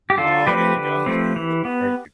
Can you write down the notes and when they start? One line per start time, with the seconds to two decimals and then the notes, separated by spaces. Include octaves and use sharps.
0.10 G4
0.18 D3 F4 A4
0.47 F3 A3 C4 G4 B4
0.77 D3
1.06 F3 A3 C4
1.36 E3
1.65 B3